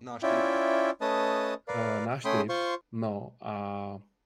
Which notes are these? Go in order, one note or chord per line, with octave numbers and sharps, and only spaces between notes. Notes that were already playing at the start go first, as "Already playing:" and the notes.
C#4 E4 F4 D5 E5 G5
A3 C#4 B4 D#5 A5 D#6
A#4 B4 D5 F5
A3 C#4 G5 B5 C6 D#6
F4 C5 C6 C#6